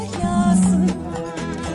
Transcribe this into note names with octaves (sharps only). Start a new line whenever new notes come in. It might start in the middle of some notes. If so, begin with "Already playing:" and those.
G3
G#3
F#3